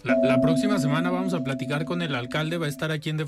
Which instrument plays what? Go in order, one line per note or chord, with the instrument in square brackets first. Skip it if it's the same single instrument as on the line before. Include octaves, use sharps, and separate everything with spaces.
[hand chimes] B3 C4 C#5 E5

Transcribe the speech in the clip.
La, próxima semana vamos a platicar con el alcalde, va a estar aquí en de